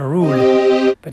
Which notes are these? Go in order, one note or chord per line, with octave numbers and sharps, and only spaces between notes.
C4 G4 D#5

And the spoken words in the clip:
rule, but